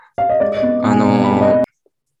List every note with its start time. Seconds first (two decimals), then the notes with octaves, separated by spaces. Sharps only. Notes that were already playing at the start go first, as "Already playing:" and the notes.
0.18 F5
0.29 D#5
0.40 G#3 D5
0.57 D#5
0.63 B3
0.85 B2
0.91 G#5
1.07 B2
1.24 B5
1.30 G#3
1.41 D#5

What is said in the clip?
あの、